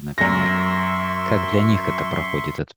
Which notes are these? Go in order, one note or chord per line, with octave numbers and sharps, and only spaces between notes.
F#2 E5 C6 C#6 A#6